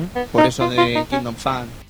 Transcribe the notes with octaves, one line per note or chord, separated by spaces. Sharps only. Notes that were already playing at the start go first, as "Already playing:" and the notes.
B3
D#4
F4
F4
D#4
C#4